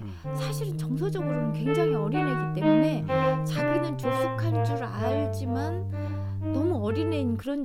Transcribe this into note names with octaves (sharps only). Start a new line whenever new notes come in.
D3 C4
D#3
D#3 D4
A4
F#4
D#4
D#3 C4
C3 D4
A#2 C4
A2
A#3
A#2
G2 A3
A#3
D4
D#4
G2 A4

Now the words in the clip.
음, 사실은 정서적으로는 굉장히 어린애기 때문에 음. 자기는 조숙한 줄 알지만 너무 어린애인 그런